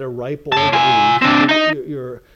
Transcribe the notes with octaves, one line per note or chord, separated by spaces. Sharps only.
C#5 A5
F4 G#5
C4 D4
D#4 D#5